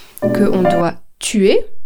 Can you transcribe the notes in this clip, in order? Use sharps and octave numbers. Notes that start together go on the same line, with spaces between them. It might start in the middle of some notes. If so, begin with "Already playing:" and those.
B2 G#3 D4 D5
D5 F5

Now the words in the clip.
qu'on doit tuer